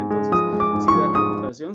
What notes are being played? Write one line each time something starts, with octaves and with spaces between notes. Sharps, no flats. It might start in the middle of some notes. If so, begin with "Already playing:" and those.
Already playing: G#2 G#3
G#3
F3 D#6
G#3
D6
G#2
C#6
F3
G#2 D#6